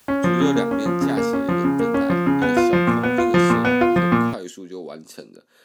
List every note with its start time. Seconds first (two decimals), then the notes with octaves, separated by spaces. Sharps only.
0.08 C#4
0.24 F3
0.40 C#3
0.56 A#3
0.71 C#4
0.86 F3
1.01 C#3
1.17 A#3
1.33 C#4
1.49 F3
1.64 C#3
1.79 A#3
1.94 C#4
2.10 F3
2.26 C#3
2.42 B3
2.57 F4
2.73 F3
2.87 A#2
3.03 B3
3.18 F4
3.34 F3
3.50 A#2
3.65 B3
3.81 F4
3.96 F3
4.12 A#2